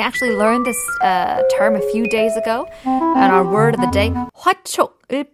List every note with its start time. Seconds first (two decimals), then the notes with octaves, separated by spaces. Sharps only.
0.14 B6
0.28 B4
0.47 D6
0.66 D7
0.88 F6
1.01 F#5
1.37 C5
1.57 C#5
1.78 G#4
2.05 D#7
2.18 E5
2.86 C4
3.01 E4
3.15 C4
3.31 G4
3.43 G4
3.57 D3
3.78 B3
3.91 F2
4.14 B3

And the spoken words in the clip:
actually learned this uh, term a few days ago. And our word of the day, 화촉을